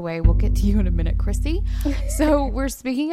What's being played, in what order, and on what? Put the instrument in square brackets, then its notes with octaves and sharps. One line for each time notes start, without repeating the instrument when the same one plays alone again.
[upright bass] G1 E2